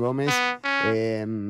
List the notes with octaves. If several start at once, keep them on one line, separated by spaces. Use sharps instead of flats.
B3
C#4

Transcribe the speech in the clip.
Gómez. Eh,